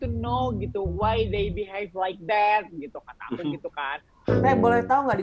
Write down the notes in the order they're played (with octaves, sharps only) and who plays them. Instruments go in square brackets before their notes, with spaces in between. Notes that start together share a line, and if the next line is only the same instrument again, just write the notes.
[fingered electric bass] E2 G2
D2 A2 B3
D#2 E3
C#2 G#2 G3
F#1 D#2 E3
[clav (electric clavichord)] A1 A3 B3 [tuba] F#2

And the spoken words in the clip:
to know gitu why they behave like that gitu kata aku mm-hmm. gitu kan. Re, boleh tahu nggak